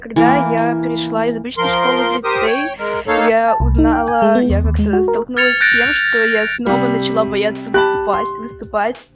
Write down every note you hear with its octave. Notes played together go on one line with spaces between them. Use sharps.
E3 A#3 A#4
F3 A#4 C6
G4 A#4 C5 D#6
C#5 G5
G#3 A#4
A#3 D#4 A4 C#5 F5
A5
C2
D#4
G5
G#5
G#3
B3
E2
D#2
G#3
F#4
A#4
F6 G#6 A6 C#7 F7
F#6 G6 A6 A#6 D7
C3 G3
G4 A5 B5 F#6
C6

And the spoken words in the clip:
когда я перешла из обычной школы в лицей, я узнала, я как-то столкнулась с тем, что я снова начала бояться выступать, выступать